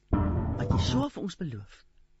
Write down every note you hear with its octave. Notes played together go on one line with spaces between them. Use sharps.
E2 A#2 G3 D4
D#1 A2 C#3
G2
F2
B2